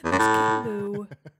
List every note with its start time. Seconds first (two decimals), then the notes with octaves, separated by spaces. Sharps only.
0.05 E2
0.12 F#2
0.19 A2